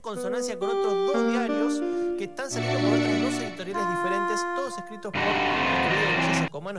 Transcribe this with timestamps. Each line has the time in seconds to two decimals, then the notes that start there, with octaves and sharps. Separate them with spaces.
0.15 B3
0.61 G4
1.14 A#3
1.48 D4
1.81 F4
2.49 A#2 D4 F#4 D5 E5 C#7
3.74 F4
5.15 G2 D3 G3 D4 D#4 F#4
5.54 F2 F3 A3 B3
5.88 D#3 F3 A#4 D5
6.14 E3 F#3 C4 D4